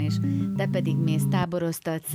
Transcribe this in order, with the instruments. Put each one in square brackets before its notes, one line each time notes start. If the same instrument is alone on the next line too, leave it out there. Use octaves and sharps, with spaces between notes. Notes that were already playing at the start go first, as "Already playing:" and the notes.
Already playing: [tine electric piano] A2 E3
G3
C#4
G3
C#3
B3
C#3
G3
C#3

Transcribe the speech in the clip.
és te pedig mész, táboroztatsz,